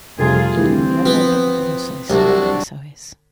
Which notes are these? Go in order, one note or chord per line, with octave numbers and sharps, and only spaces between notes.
F1 F2 C3 G3 F4 G#4
D2 E3 G3 C4
F3 B3
C2 F#3 D4 F#4